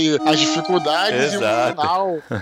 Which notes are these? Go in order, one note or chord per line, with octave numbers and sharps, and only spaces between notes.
D#4 F#5
F5
G5
G5
F#5
F5
D#5
D5
E4 F5
F5